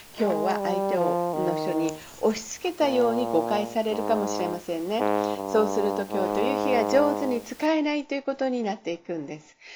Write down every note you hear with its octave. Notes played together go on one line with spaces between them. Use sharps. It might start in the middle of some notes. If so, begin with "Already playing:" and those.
G#3
G3
F3
D#3
A#2
G#2
G#2
G2
G#2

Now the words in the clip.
今日は相手をの人に押し付けたように誤解されるかもしれませんね。そうすると今日という日が上手に使えないということになっていくんです。